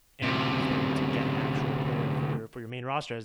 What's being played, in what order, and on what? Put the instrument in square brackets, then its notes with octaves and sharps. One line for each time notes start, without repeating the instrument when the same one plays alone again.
[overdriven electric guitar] D2 C3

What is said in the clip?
and use them to get an actual player for your for your main roster as